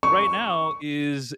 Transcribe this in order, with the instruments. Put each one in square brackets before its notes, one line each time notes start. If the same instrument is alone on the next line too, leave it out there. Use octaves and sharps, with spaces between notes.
[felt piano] C#6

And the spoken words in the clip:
right now, is